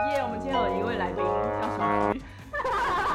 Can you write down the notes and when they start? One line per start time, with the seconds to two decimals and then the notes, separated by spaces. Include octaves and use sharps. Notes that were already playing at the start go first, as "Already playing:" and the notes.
Already playing: D#5 G#5 D#6 F#6
0.22 F#2
0.53 B4 F5 B5
1.16 G#2 G#4 C#5 G#5 C#6
1.79 G#2 F5 A#5 C#6 F6